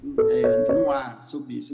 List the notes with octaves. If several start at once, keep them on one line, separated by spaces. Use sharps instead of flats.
A4
C#5
C#5